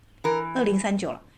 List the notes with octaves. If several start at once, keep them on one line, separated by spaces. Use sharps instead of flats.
E3 A#4